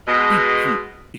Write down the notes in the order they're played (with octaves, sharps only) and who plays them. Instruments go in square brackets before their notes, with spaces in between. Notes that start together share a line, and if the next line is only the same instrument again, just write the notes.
[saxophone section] B2 G#3